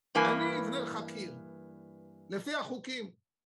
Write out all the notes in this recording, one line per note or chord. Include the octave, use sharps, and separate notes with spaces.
G2 E3 A#3 B4 G#5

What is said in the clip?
אני אבנה לך קיר, לפי החוקים.